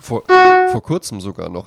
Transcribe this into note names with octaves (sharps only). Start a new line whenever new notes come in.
F#4